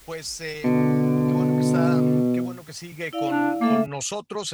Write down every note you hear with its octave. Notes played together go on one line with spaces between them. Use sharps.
B2 D3
E4 D5 F5
D4
A3 A#3 A4 E5